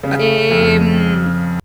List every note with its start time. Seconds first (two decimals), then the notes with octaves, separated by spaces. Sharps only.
0.03 C#3
0.51 F2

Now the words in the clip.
Em,